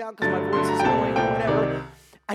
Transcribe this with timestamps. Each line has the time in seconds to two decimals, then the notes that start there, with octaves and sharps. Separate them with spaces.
0.22 G2 D3 F#3 A3 A6
0.53 G2 D3 F#3 A3 C6
0.69 A#5
0.80 G5
0.84 C2 A#2 A3 C4 A5
1.16 C2 A#2 A3 C4 G5
1.47 C2 C3 D#3 D5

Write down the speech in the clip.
out because my voice is annoying or whatever, I